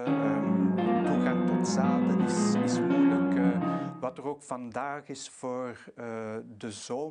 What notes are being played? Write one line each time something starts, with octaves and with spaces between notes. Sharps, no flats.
D#3 C#4
G#2
F#3
G#2
F3 F4
A#3
F#2 F4
D#4
F#2 B3
F3
F#3
G#2
G#2 B3
F#3
F3 B3
A#2 G#3
A#2 B3
F3
F3 C#4
F#2
F#2
F3
C#3 D#4